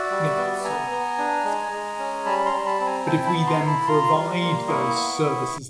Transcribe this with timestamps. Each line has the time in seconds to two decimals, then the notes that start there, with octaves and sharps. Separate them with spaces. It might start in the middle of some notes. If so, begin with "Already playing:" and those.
Already playing: F#4 D5 E5
0.10 G3
0.37 B3
0.64 B3 G#5 A#5
0.91 B3
1.18 D4
1.45 G#3
1.72 G#3
1.99 C#4
2.26 G3 A5 B5
2.46 A#5 C6
2.53 G3
2.66 A5 B5
2.80 C4
2.86 G#5 A#5
3.06 E4 G5 A5
3.26 A5 B5
3.34 B3
3.47 A#5 C6
3.61 E4
3.67 A5 B5
3.87 F4 A#5 C6
4.14 G3
4.42 A#3
4.68 E4 C#6 D#6
4.95 B3
5.22 E4